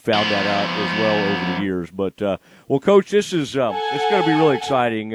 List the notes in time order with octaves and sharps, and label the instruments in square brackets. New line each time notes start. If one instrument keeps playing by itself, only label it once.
[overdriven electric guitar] F3 B3
[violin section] A4 F#5 G#5